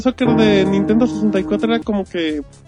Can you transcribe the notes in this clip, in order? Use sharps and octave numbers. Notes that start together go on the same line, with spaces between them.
F2 D#3 A3 D#4
D#4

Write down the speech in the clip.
Soccer de Nintendo 64 era como que